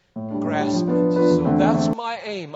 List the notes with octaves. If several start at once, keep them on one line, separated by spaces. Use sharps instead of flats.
A2
G3 D4
A2
G3 D4
F3
B3 D4 F4 B4
F3
B3 D4 F4 B4
E2
D3 A3 C4
E2
D3 A3 C4